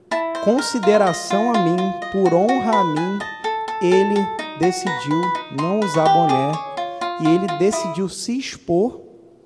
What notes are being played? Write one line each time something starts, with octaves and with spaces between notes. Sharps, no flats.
E4 A5
C5
A#4
F4
C6
D#5
F4
F4
F4
D#5
F#4
F#4
B4 B5
B4 G#5
D#5 A5
A4
A4
A4
A4
D#4
F#4
B4 A#5
B4
B5
D#4
D#4 C6
B4
C#6
G4
G#4 D6
C#5
F4
F4
F4
F4
E4 D#6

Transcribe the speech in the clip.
consideração a mim, por honra a mim, ele decidiu não usar boné e ele decidiu se expor